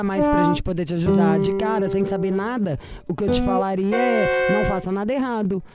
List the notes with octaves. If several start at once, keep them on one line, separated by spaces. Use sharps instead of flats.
D4
G3
B3
F#4 C5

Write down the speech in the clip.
a mais pra gente poder te ajudar. De cara, sem saber nada, o que eu te falaria é: não faça nada errado,